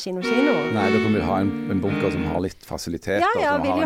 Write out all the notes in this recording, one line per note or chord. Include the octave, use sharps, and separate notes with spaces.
B3 F#4 A#4
A3 F#4 A4
D3 A#3
D3 D#3 G#3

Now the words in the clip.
Kino Kino. Nei, dere vil ha en, en bunker som har litt fasiliteter, Ja, ja, som har